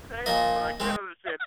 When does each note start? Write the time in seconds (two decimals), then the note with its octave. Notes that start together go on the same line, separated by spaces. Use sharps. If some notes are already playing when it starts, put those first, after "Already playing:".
0.26 A#2 F3 A#3 D#5
0.80 D#3 G#3 C4